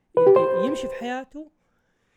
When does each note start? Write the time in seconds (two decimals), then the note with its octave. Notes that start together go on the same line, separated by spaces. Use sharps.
0.17 B4
0.27 G4
0.36 C5